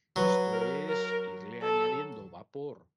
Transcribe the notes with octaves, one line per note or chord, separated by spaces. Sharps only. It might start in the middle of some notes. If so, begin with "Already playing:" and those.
F#3 B4
A#4
A#4
A4